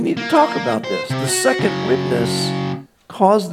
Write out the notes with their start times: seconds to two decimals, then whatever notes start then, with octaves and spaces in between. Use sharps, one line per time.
0.17 A#3
0.84 C5
1.10 C3
1.27 F#4
1.59 C#3 F#3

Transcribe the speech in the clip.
need to talk about this. The second witness caused